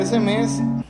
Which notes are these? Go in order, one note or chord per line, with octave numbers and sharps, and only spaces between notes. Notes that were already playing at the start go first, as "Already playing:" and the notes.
Already playing: C#3 G3 C#4 E4
A#3
C#4
A#3